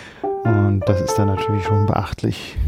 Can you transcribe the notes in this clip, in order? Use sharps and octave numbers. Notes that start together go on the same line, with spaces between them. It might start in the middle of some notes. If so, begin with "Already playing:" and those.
G4
F4
D5
C5
A4
A4
A4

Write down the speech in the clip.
Und das ist dann natürlich schon beachtlich.